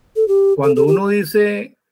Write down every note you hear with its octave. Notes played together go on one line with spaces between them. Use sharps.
A4
G4
A4
A4
G4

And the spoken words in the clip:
cuando uno dice